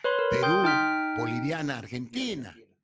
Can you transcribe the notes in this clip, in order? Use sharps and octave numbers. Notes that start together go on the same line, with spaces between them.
B4 C#5 B5 C6
A#4
G5 C6 D#6 F6 G6
D#4 G5 F6 B6